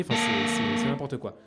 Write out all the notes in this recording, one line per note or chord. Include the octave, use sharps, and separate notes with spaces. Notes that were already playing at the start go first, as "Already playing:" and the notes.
A#3 A4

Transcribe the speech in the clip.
Enfin, c'est c'est- c'est n'importe quoi.